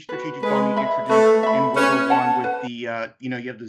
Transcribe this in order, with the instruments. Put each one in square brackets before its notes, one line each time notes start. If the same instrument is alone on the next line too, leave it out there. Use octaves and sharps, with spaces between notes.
[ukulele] F#4 B4
[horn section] G#3 [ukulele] B4
[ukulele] E5 B5
[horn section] A3 [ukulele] B4
[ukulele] E5 B5
[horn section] C#4 [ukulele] B4
[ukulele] F#5 A5
B4